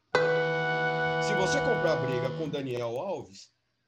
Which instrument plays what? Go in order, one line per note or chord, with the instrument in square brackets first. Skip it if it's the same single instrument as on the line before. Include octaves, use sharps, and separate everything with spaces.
[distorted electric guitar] D#2 [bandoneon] E3 [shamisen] B4 [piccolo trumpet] F#5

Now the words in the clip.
Se você comprar briga com o Daniel Alves,